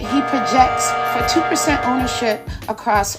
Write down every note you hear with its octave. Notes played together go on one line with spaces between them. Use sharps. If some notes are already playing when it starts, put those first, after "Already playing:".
B2 A#3 D4 G#4 F5 F#5